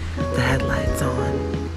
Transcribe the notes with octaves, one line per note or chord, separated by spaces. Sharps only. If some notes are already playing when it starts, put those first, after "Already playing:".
B2 C#5
B2 B4
C#2 B4
C#2 C#5
B2 D#5
B2 C#5
B2 B4
C#2 G#4
C#3 G#4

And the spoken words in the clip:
the headlights on.